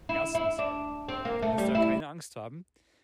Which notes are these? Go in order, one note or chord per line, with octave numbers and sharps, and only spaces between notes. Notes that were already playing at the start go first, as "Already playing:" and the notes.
E4
E4
D4
C4
A#3
A3
G3
E4